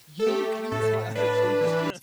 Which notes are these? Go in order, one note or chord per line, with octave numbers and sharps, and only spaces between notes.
A4
A3 G4
A2 A4
D4 B4
E3